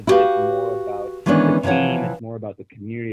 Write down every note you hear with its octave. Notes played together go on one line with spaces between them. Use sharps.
E4 F#4 G4 A#4 B4 F5
D#3 E3 G#3 B3 C#4 D4
C3 E3 F3 C#5 F#5